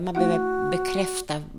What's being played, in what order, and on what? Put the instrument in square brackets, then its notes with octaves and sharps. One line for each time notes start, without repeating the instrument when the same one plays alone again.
[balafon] A3 E4 F#5 [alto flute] F#4